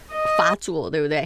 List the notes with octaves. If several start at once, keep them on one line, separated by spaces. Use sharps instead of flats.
D#5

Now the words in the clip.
发作，对不对？